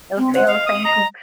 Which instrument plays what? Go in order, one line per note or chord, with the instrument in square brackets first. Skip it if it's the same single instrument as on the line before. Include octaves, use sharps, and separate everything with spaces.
[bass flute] C4
[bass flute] C5 [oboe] F#5
[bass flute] D#5 [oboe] F5
[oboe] D#6
A#5